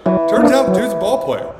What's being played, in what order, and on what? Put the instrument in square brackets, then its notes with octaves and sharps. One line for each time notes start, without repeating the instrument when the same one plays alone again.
[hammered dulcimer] E3 [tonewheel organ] F#3
[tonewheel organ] A#3 D4
F#3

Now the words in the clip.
turns out, dude's a ball player.